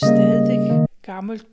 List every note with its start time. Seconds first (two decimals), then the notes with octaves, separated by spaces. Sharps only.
0.02 C#3 G3 A#3 D#5
0.70 D#3 A#3